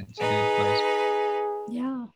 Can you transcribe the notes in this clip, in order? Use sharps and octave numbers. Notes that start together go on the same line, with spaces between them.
D#4 G#4 B4